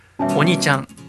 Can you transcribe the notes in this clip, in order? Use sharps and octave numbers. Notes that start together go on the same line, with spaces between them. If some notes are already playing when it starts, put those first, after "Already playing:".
B2 D#3 G3 C#4 E5 G#5 A5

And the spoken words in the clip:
お兄ちゃん